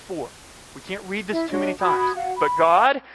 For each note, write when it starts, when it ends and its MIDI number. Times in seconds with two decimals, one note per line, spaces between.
1.32 1.46 64
1.32 1.46 76
1.51 1.70 62
1.51 1.70 66
1.51 1.70 73
1.51 1.70 75
1.81 2.12 66
1.81 2.12 83
1.81 2.12 87
1.81 2.12 92
2.16 2.35 66
2.16 2.35 77
2.16 2.35 78
2.37 2.62 83
2.69 2.85 77